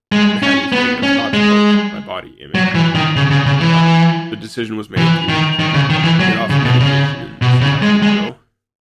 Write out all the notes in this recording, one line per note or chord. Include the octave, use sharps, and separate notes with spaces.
G#3
C#4
B3
C#4
G#3
F#3
E3
D#3
C#3
C#3
C#3
E3
E3
D#3
D#3
C#3
D#3
E3
F#3
C#3
B2
C#3
B2
C#3
G#3
G#3